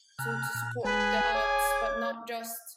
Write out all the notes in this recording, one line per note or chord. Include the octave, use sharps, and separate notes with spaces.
C3 G#5 A#5 F6 F#6
A#2
D#1 G#3 G#4 B4 G#5 A5
C#5 D6 G#6